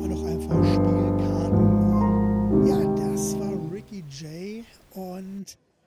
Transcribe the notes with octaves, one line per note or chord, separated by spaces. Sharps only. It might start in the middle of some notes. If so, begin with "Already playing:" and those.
Already playing: D#2 D#3 G3
G1 G2 F3
G#1 G#2 F3
C6
A#4 A#5
C#2 C3 D#3 G3